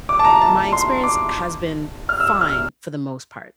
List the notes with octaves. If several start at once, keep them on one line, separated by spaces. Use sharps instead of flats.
D6
A5
A#5
A5
C6
D6
F6
E6
F6